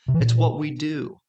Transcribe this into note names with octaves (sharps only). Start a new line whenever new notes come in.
C3
E3
A#2